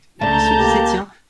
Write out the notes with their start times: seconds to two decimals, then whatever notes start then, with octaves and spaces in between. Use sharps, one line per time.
0.21 C#2 A3 D4 A5 A#5 G6
0.58 A#3 G4